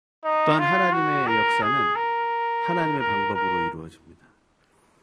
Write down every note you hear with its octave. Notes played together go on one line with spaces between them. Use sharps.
D#4
F4
F#4
A#4
G#4
A#4
A#4
A#4